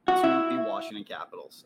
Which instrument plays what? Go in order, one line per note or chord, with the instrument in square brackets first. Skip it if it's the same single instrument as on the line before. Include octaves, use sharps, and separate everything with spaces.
[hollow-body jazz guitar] F#4
E4